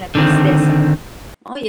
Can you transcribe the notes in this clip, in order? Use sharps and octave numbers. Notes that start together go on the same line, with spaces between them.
D3 D#3 C4